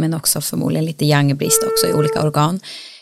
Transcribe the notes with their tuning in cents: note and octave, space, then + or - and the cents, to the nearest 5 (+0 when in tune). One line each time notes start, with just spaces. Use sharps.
A4 +30